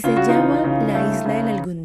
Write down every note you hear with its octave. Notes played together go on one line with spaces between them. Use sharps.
C#3 F4
F#4
D#4 F4
E3
C#3
A3
C#3